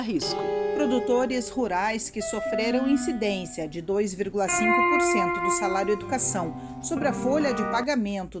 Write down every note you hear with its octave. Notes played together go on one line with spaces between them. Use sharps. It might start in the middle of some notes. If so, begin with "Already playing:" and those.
G3 G#4
E5
B3
B3
F4
G#2 G3
C3 B3
G3 A#3
F#4 G4 A#4 D#5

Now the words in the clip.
risco. Produtores rurais que sofreram incidência de 2,5% do salário educação sobre a folha de pagamento